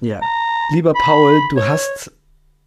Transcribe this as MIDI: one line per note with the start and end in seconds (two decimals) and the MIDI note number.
0.22 0.75 82
0.95 1.49 83
1.57 1.94 73